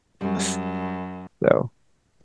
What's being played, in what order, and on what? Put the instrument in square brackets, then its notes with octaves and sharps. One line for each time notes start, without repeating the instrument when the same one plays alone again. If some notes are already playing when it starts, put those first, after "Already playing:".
[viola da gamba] F#2 [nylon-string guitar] G3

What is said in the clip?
So